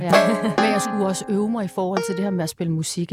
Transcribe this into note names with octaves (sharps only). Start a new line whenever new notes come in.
G#3 D4 C5 C#5 E5
C4 D4 G#4
A#4